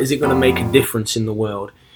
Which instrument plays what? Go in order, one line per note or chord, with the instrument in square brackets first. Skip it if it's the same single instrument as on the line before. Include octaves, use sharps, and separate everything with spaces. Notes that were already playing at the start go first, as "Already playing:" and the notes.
[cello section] F2 [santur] G3 A#3 F4 [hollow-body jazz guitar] B3 A4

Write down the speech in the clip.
Is it going to make a difference in the world?